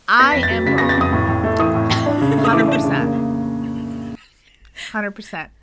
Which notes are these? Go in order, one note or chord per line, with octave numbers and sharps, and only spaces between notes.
B3 A#6
B6
F2
A6
F#3
C#3 B6
A#6
B3
A6
F2 D#6
A2
A2
A3
E3 D#6
A2
A2
D4
C#3
A3
D#6
E3 D6
D4
C#3
A#3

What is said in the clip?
I am wrong. Hundred percent. Hundred percent.